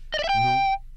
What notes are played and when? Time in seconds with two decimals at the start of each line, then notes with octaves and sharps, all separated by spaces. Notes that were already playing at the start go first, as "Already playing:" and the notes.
0.14 D#5
0.19 D5
0.24 E5
0.29 G5